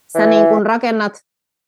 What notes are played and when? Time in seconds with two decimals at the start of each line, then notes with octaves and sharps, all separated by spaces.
0.15 E3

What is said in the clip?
sä niin kuin rakennat